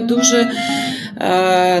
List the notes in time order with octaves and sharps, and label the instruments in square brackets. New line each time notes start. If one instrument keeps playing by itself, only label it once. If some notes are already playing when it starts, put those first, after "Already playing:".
[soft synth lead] A#3
B3
[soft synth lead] C4 [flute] E5
[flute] F5
[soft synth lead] C#4
C4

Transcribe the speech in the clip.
дуже е,